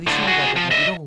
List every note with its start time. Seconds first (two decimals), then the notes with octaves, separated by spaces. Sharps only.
0.07 A2 D3
0.27 F#4 G#4
0.56 F3
0.71 D#5 E5